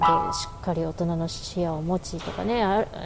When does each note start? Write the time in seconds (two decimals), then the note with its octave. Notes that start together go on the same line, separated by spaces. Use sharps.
0.01 G#5 B5 D6 E6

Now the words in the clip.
でしっかり大人の視野を持ちとかねあ